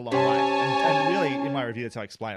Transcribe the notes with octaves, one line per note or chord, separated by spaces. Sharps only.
C3 C#4 C#5 G#5 A5